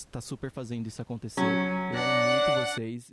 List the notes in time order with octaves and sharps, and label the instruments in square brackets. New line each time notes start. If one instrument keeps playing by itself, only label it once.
[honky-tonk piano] F#3 [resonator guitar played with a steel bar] C#4
[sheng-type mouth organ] D4 D5 [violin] F#5 [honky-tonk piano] A#6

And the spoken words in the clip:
tá super fazendo isso acontecer. Eu amo muito vocês